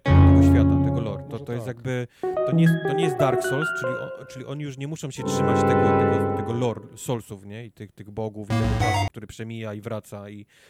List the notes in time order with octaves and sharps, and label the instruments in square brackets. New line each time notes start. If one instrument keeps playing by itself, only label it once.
[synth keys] F2 C#3 C#4
[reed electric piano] F#4
D#5
E3
G#6
G4
F#4
E5
F#4
F#6
F6
C5
[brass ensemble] C#2 G2 G#3 C4 A4 B4
[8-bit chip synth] A2 A#3
B1 A2
G2 F#5 B6
F5 A#5